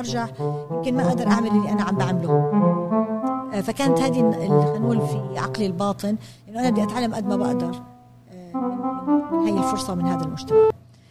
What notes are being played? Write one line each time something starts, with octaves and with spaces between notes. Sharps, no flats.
C3
D3
E3
E3
F3
G#3
G#3
G#3
C3
D3
G#3
F3
A3
C4
E3
E3
D3
C3
D3
C3
F3
G#3
B3
C4
B3
C4
D4
E4
C4
C4
A4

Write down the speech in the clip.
أرجع يمكن ما أقدر أعمل اللي أنا عم بعمله هون. آه، فكانت هذه خلينا في عقلي الباطن إنه أنا بدي أتعلم قد ما بقدر آه، من من من هي الفرصة من هذا المجتمع.